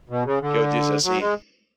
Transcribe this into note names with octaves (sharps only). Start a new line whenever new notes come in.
B2
C#3
D3
F#3
G#3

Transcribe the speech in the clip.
que eu disse assim: